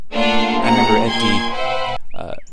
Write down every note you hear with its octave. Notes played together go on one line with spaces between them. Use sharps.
A3 A#3 D4 F4 F5 F#5
A#1 C3 A3 F#5 A#5 C#7
A#2 D#3 G5 G#5 C6 G#6
B4 C5 E5 F#5 G5